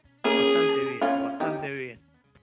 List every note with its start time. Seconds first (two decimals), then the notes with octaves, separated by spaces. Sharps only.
0.24 A#3 C#4 G#4
1.01 C#4 F4
1.40 D#4 G4